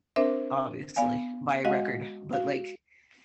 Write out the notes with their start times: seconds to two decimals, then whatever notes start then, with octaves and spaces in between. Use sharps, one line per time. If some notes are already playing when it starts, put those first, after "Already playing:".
0.16 C4 D4 A#4 C5 E5
0.96 B3 D5 F5 G#5
1.64 G#3 F#4 D#5 F5 F#5
2.33 F#4 F5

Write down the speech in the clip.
obviously by record. But like,